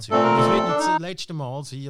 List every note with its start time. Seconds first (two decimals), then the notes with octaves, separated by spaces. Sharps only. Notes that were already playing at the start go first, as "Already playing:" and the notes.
0.11 A#2 A3 C4 A4
0.24 A#4
0.37 A4
0.68 D4
0.79 D#4